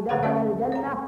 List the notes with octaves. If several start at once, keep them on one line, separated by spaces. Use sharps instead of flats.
D3 G#4 B4 C#5 F5 F#5
C#4 F#4 C#5 D5 F5
C#5 A#5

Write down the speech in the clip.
دخل الجنة